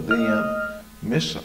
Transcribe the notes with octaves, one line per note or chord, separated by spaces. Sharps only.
D#5 F6